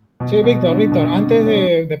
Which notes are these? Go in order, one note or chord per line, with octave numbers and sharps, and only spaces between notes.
B2
B2
D3
B2
C3
F#3